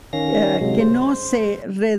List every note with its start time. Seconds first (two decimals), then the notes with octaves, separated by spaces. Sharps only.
0.13 D#3 C#4 F5 A#6
0.61 C3 F#3 G#3
0.81 C5